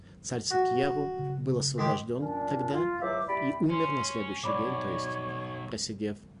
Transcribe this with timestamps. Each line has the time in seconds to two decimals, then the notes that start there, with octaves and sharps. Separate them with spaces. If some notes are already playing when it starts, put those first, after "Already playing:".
0.51 F#4
1.19 C#3
1.78 D#3 G#3 G4
2.18 A#2 C#4 D4
2.74 F4
3.01 C#2 E3 F#3 C5 E5 D6
3.28 E4 G4 D5 B5
3.70 C#4 C6
4.43 B1 C#5 D5 B5 D6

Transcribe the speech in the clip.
Царь Циткиягу был освобожден тогда и умер на следующий день, то есть просидев